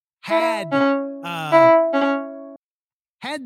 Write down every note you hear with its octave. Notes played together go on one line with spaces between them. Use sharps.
E4
C#4
E4
C#4